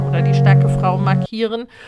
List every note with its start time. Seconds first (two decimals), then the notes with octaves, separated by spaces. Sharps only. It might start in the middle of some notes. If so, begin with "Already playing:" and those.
Already playing: C#3 F#3
0.16 A#3
0.45 C#3 F#3
1.04 C#3 F#3